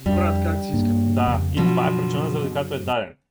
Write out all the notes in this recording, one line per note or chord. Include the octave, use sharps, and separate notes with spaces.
F2 G3 D4
G2 A#3 D4
F2 C#3 B3
F#2 B2 F3 F#3 D4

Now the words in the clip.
ги правят как си искат. Да, и това е причина, заради която е даден.